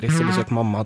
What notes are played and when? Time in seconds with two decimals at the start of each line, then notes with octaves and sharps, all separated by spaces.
0.08 D#3
0.14 E3
0.27 F#3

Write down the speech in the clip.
dress og besøke mamma,